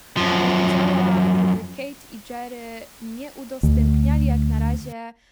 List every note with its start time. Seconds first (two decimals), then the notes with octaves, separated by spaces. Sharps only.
0.17 F#2 F3
3.63 D2